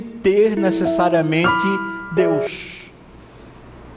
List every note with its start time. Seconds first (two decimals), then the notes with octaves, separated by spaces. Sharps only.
0.57 E4
0.85 E5
1.44 B5 D6 F6
2.17 G#4 D5 E5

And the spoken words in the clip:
ter necessariamente Deus.